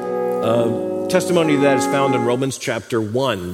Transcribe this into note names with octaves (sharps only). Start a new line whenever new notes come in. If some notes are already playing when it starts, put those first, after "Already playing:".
Already playing: B2 F#3 B3 G#4
G#2 F#3 B3
B2 F#3 C#4 G#4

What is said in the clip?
Uh, testimony of that is found in Romans chapter 1.